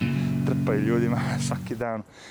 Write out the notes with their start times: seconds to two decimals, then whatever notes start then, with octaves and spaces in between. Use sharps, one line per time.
0.01 F#2 A#2 C#3